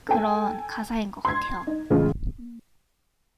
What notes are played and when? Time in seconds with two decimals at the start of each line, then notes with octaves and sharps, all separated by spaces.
0.09 A4 G5 G#5
1.25 C6 G#6
1.67 D#4
1.90 A2 C#3 E3 G#3 F4